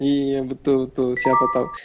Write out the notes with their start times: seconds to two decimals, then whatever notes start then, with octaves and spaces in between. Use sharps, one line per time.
1.17 B6
1.25 A#5
1.33 D6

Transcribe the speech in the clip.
Iya betul betul. Siapa tahu.